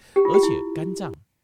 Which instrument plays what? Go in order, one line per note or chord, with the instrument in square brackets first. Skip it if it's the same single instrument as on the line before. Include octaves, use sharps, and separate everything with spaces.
[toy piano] G4
F4
G4
E4